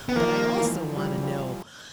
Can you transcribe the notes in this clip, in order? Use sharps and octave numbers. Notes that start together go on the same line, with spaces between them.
B3
D#3 F3 A#3
E3 F#3
F3 G3
F3 G3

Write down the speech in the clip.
but I also want to know